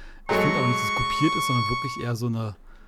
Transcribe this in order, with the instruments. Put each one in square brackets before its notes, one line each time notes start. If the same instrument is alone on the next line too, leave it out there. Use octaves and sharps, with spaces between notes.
[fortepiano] F#3 G#3 A3 [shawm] C#6